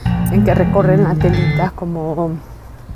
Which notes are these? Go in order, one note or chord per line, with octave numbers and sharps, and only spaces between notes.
A#1
G#3
F1
D#3
G#1
D3